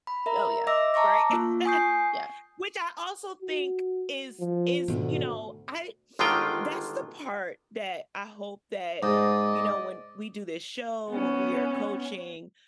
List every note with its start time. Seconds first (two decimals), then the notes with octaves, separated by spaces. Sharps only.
0.07 B5
0.26 A#4 E5 A#5
0.67 D#5 E5 D6 E6 A#6
0.94 A5 A#5 C#6 D6 A#6
1.30 A#3 F4
1.65 G#5 C#6 D#6 G6 C7
3.42 F#4
4.39 F3
4.88 G#1 D2 B2
6.19 G1 D3 D#3 G#3 F4 G5
9.03 G#2 D5 D#5
11.11 B3 C#4